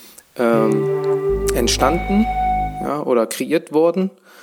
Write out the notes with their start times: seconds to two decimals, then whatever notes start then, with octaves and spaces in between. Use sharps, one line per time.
0.53 D3 G4
1.29 G#1
1.79 F#5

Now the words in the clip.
ähm, entstanden ja, oder kreiert worden